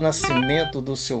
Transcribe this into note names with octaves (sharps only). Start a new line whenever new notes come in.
G4
E4
B4
G5